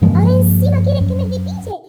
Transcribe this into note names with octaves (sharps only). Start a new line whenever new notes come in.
G2 F3 G#3 A#3
F#2